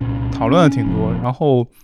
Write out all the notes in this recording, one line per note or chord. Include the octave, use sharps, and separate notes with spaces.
C2 A#2 C#4
F1 F2 C3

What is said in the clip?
讨论的挺多，然后